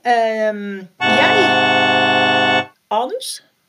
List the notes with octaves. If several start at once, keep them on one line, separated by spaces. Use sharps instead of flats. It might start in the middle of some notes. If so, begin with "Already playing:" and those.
G#2 C3 F#5 A5 C#6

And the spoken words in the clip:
Eh, jeg, Anus,